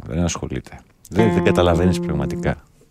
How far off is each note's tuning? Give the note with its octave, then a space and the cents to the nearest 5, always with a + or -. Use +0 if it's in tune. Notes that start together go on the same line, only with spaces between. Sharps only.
F3 -5